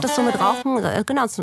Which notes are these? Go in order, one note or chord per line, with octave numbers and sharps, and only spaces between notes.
D4
C#4
C4
B3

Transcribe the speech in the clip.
das so mit Rauchen, äh, genau,